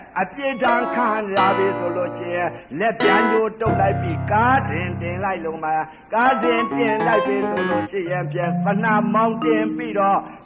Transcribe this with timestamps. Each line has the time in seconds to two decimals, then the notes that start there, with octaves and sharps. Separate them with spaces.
0.46 C#6
0.64 F4 E5
0.78 C#4 E4
1.37 A#2 D4 B4
3.00 B3 C4 E4 G#4
3.66 C2 G2 C3 E3 F5
6.26 E5
6.43 E4
6.58 C#6
6.71 C#3
6.88 A5
7.00 E3
7.13 C5
7.25 C4
7.42 G#3
7.57 F#3
7.71 G#2
8.06 D3
8.43 F3
8.87 A#3
9.42 D#4